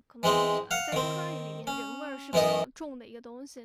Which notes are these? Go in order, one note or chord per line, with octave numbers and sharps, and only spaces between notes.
E3 G#3 C4 D#4
F5 F#5
D#3 C4
C#4
F#2 E3 B3 D#4 D#5